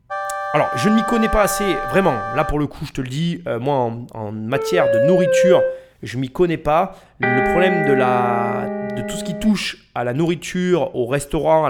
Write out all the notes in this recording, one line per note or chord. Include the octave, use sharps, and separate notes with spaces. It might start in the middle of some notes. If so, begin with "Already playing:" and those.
D5 G5
A4
C#5
C5
G#3 G4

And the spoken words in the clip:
Alors, je ne m'y connais pas assez, vraiment. Là, pour le coup, je te le dis, euh, moi, en, matière de nourriture, je m'y connais pas. Le problème de, la, de tout ce qui touche à la nourriture, au restaurant, à